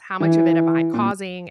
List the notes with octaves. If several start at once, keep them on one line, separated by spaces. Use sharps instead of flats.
E3
A#2